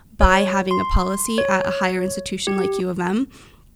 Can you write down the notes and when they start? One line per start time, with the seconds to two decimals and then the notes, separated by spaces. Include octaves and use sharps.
0.21 C#5
0.71 C6
1.38 C#5
2.47 G4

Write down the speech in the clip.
by having a policy at a higher institution like U of M,